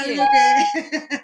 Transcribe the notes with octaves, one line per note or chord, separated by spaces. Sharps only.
G#5